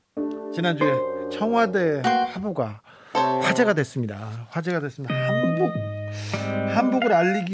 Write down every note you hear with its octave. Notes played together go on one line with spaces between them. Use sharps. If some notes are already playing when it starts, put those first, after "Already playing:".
A3 D4 G4
F#2 C5
A#3 B3 F#4 G5 C6
C3 A4 C5 C#5
C3 D#5
E3
G#2
G3 G#3 C4
F5 F#6